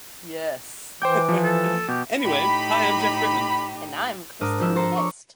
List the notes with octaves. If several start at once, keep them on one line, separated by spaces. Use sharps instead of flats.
E3 C5 G5 D6 G6
F3
A4
B2 G4
A2 D#4 G4 B5
G#2 D4 A#4 A5 D#6 F6
G#1 F3 E6
A4 C5 A5 A#5 C6
C#5 D5 C#6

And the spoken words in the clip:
Yes. Anyway, hi, I'm Jeff Gritman, and I'm Kristen Kist.